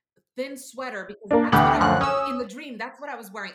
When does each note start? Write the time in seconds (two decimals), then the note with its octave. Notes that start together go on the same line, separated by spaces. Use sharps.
1.31 A#3 D4
1.52 D2 E3 B3 G4 F#5 F#7
1.80 F#2 F3 F#6
2.01 C#4 D#6 E6